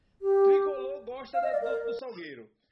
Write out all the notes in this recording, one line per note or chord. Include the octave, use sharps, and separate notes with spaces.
G4
F5
D#5
D5
A#4